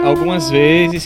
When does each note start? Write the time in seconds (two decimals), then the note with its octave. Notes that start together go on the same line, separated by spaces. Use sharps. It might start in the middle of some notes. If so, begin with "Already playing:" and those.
Already playing: F4
0.26 F4
0.30 E4